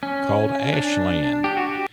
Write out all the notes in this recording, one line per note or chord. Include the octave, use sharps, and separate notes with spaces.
C#4
D4
G4
F#4
G4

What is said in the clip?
called Ashland,